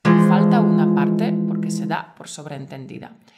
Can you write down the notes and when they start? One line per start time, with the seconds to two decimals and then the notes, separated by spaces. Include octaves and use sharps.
0.05 E3 F3 G#3